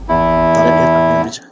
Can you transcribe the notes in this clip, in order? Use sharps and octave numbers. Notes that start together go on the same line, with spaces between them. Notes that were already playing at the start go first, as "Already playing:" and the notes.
E2 E4